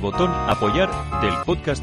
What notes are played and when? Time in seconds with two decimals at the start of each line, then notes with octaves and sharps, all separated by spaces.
0.12 A#3 D#4 F#4 D#6
0.62 A3 C4 F4 G#4
1.11 C#4 F4 G#4 E6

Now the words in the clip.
botón apoyar del podcast